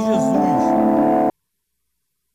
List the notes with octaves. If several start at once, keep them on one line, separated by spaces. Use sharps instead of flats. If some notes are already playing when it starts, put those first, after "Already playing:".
Already playing: A3
C4
D3
E4
A3
D3